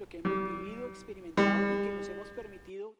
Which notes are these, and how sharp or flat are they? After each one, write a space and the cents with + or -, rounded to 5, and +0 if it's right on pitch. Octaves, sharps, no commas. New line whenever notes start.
G3 -30
G3 +35